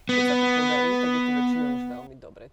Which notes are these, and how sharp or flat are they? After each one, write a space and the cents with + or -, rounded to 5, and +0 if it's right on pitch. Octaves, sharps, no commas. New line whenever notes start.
B3 +5